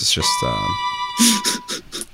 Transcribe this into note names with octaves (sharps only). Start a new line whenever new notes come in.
B5 D6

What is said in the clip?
It's just um, it